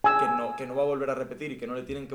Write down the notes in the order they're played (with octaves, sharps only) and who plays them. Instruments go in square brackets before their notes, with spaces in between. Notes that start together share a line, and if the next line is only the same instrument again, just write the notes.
[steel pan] G#5 E6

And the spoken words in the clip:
que no, que no va a volver a repetir y que no le tienen que